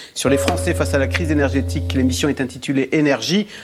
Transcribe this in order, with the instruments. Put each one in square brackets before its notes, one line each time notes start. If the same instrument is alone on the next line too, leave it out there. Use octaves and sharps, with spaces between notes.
[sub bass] F2 [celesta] C#5